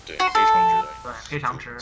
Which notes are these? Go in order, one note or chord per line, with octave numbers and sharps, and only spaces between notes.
F#4
C6
A4